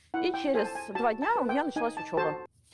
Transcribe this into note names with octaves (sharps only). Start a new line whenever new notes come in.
E4 F#5
G5
A4 C5 G#5
A5
G#5
F#4 A5
A5
B4
G5
D#4 G#5
A5
F#4 A4 C5 A5